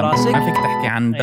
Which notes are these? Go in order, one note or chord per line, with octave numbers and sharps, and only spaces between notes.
B2 G#3 B5
A5
B5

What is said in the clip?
راسك. ما فيك تحكي عن إيه.